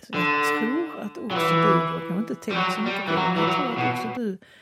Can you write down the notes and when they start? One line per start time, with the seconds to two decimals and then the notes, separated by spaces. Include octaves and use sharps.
0.14 D3
1.31 F#3
1.36 E3
2.51 G3
2.56 F#3
2.86 G3
3.08 E3
3.17 F#3
3.36 E3
3.47 F#3
3.78 B2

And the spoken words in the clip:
Jag tror att också du, du har kanske inte tänkt så mycket på det, men jag tror att också du